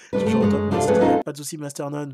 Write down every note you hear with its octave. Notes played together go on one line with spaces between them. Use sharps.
G3 A3 D4 B4
A3
F#2 G#3 C#5
C3 D4 E4 F4 G4 A4
F3 A3 C#4 D4 G#4 B4
C4 C#4 D#4 F4 A4